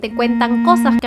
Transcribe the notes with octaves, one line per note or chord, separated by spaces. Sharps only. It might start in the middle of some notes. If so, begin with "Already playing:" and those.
A#3